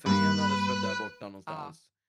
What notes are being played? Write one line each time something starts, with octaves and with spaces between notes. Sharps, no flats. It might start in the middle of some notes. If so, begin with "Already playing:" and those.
G2 G3 A#3 B4